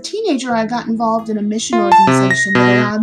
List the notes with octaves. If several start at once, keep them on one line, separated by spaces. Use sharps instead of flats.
F4
A5
C3
A#6
B2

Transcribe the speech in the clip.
teenager, I got involved in a mission organization that allowed